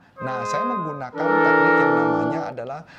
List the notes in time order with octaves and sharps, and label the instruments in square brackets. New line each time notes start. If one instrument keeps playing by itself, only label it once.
[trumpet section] G#3 C5 D#6
[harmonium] E3 D4 [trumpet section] A4 A#4